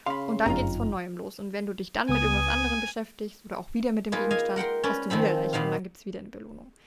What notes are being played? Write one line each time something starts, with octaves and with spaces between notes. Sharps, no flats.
C#3 F5 B5 C6
G1 F#2 C4 D#4 F4 A#5
C#2 B3 G#5 D#6
A#3 D#4 F4 G#4 B4
D#5 F5 G#5
A#4 F#5 G5 C6
C#4 B4 D5
D#3 F3 C4 B5
A#2 D#3 B3 F5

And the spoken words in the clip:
und dann geht es von neuem los. Und wenn du dich dann mit irgendwas anderem beschäftigst oder auch wieder mit dem Gegenstand, hast du wieder recht und dann gibt es wieder eine Belohnung.